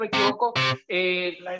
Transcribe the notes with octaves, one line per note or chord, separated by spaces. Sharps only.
C3
C3